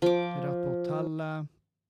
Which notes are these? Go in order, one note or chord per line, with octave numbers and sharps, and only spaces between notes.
F3 D6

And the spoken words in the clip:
rett på hotellet.